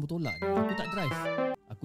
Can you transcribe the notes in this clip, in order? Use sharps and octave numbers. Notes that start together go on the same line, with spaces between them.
C7
G3
A3
A#5
E6
C6
E3
D5
C4